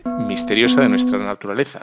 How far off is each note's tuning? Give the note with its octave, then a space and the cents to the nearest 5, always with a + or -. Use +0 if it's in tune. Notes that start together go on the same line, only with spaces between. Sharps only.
B3 -15
B3 +20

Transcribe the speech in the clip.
misteriosa de nuestra naturaleza.